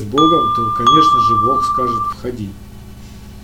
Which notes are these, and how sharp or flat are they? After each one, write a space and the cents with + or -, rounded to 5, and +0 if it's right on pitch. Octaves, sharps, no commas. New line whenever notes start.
D6 +25
D6 +0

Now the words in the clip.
с Богом, то, конечно же, Бог скажет «входи».